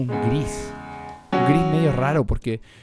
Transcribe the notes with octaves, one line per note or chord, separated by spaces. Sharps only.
E2 C#3 G#3
F#3 C#4 F#4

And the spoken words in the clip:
un gris. Un gris medio raro porque